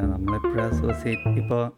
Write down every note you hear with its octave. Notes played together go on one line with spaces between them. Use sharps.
C#2
C6
F4
C5
D#2
E5
D#7
A2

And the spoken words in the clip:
നമ്മളെപ്പോഴും അസോസിയേറ്റ് ഇപ്പോൾ